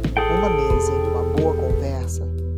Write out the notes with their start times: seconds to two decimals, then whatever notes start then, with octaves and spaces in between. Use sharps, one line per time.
0.17 G#4 A4 G5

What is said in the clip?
uma mesa e uma boa conversa